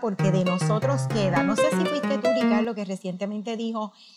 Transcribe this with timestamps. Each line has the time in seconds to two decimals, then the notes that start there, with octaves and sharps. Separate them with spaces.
0.19 D#3
0.46 C#5
0.61 D#3
0.82 C3
1.10 C#2
1.36 C#4
1.58 C5
1.72 F#3
1.85 D5
2.03 G#3
2.25 E5
2.41 A#3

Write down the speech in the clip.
Porque de nosotros queda. No sé si fuiste tú, Ricardo, que recientemente dijo